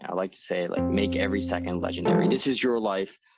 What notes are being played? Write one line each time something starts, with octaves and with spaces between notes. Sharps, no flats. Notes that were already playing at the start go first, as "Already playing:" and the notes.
F2 C4
E3 F3 G3 G#3 A4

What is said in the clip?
I like to say like make every second legendary. This is your life.